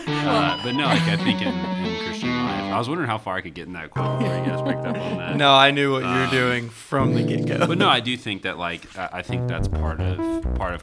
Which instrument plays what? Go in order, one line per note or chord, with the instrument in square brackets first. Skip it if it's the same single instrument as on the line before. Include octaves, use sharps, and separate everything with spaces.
[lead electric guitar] D3
B5
E3
F#3
A3
B2
G2
[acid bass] C3 [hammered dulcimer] D#3 G#3 C6
[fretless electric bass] A#2 D3 E3
[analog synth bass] B2
G2
D#2
F#2
E4
B1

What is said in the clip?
Uh, but no, like I think in, in Christian life, I was wondering how far I could get in that quote before you guys picked up on that. No, I knew what you were doing from the get go. but no, I do think that like I I think that's part of part of